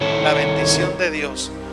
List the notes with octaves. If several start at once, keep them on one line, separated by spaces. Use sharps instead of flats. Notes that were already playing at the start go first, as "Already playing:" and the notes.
D#3 E4 A4 C#5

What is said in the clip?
la bendición de Dios